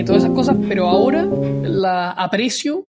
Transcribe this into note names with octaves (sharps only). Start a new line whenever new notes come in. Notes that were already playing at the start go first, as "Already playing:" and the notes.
Already playing: A#2
F3 C4 G4
G#3
C#4 G4 C#5
C#3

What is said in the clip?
y todas esas cosas, pero ahora la aprecio